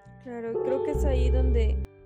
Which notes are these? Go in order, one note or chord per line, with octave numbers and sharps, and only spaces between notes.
F#4 G#4 A4
C2